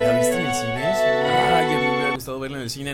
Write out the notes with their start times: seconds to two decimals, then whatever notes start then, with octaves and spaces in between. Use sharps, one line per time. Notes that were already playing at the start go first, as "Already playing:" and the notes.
Already playing: B3 A4 B4 E5
0.34 C#5 F#5
0.79 B3 F#4 A4 E5 A5
1.25 F#5 B5
1.71 A5 C#6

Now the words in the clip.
¿La viste en el cine? Ay, me hubiera gustado verla en el cine.